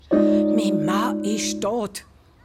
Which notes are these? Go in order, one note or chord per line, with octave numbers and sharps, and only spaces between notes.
G#3 D#4 F4 C#5 D5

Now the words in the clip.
Mein Mann ist tot.